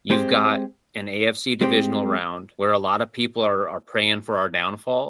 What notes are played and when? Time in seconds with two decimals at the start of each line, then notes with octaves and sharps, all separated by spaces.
0.10 G#3 C4 G4 C5
1.61 G#3 C4 G4 C5